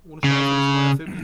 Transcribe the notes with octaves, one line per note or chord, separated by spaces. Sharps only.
C#3